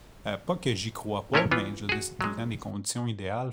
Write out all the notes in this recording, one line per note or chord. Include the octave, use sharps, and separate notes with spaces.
A#2 A3 C#4 E4 A#4 C#5
E3 B3 F4
F#4 G#4
F#3 G#3